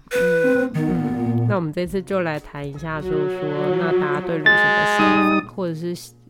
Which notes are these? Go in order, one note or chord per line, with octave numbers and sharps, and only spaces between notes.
B4
C4
D#3 B3
A#2
F#3
G#3 A6
G3 D#4 D#6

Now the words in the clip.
嗯嗯。那我们这次就来谈一下，就是说，那大家对旅行的想法，或者是